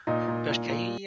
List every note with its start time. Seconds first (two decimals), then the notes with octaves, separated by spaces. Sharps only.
0.07 A#2 D#4
0.28 A#2
0.49 A#2
0.69 A#2